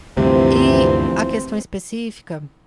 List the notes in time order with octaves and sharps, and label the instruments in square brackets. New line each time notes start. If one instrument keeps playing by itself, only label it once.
[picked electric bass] D2 G2 [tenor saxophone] C3 [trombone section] E3 F3 [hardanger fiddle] C4